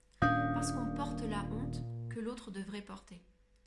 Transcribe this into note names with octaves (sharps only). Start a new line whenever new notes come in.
D#1 A#2 C#4 D4 F5 D#6 G6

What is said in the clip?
Parce qu'on porte la honte que l'autre devrait porter.